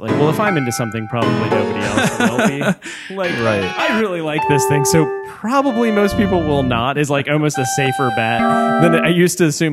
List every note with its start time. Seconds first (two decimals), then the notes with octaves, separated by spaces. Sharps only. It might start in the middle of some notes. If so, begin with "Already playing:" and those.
0.08 A2 C3 D#3 F#3 G#3 A3
0.46 G5 E6 F#6 C7 C#7
1.22 A#1 B2 E3 G#3 C6 F#7
1.51 A#3 F#4 G#4 A4 C#5 G#5
3.24 F2 F#4 G#6 D7 F7
3.43 F4 D#5 E5 E6 D#7
3.62 F#4 G#5
3.79 E4 E5 F5 F6 D#7 F#7
4.38 G4 A5
5.63 F4 D5
6.11 A#1 F#2
7.55 G5
8.39 A#3 G4 D5 E5